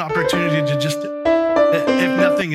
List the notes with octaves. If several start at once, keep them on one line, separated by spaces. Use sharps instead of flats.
A4
B4
C5
D4 D5
E4 E5
E5
D4 D5
C4 C5
D4 D5